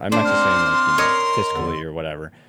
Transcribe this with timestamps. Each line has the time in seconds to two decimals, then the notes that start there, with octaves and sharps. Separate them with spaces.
0.12 D4 C5
0.25 C4 C6 D6 F6
0.98 A#4 C#5 D#5
1.51 E2 D3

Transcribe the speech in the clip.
I'm not just mm-hmm. saying like, you know, fiscally or whatever,